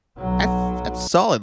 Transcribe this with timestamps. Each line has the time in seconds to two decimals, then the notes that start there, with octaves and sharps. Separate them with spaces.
0.17 B1 F#3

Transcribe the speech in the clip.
that's that's solid.